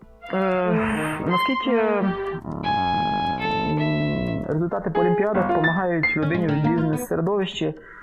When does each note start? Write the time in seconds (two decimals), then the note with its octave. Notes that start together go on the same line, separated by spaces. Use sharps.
0.22 F5
0.64 A3
0.96 D#3
1.30 C6
1.64 A#3
2.03 G4
2.64 G#5
3.40 A4
3.79 E5
4.95 G#4
5.34 G1
5.49 F4
5.64 A6
6.03 C7
6.22 C#4
6.34 G#3
6.49 D#3
6.64 A#3
6.78 F4
6.93 B3